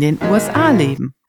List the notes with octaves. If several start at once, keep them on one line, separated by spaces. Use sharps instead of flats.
B1 D#3 G#3
A#2 E3 F4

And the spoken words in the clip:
den USA leben.